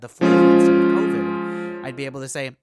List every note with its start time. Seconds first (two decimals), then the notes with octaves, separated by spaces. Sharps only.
0.21 F3 G#3 C#4 F4